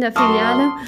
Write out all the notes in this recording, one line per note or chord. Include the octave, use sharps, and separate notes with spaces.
F#2 F#4 A4 C6 D6 D#6 F6